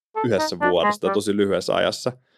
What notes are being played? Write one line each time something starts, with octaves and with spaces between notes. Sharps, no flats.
A4
D#4
D4
G#3
G3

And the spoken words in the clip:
yhdessä vuodesta tosi lyhyessä ajassa.